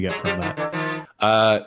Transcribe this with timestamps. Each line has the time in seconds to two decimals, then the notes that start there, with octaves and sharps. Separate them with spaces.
0.09 F#3 G#3
0.25 F3 G3
0.41 D#3 F3
0.57 D3 E3
0.72 D#3 F3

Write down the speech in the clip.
get from that? Uh,